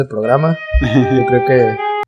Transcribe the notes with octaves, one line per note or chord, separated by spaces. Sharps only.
D#5
G4
G#4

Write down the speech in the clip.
el programa. Yo creo que